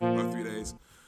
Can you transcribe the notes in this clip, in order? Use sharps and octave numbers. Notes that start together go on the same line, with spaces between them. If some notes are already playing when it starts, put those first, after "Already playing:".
Already playing: A#2 F3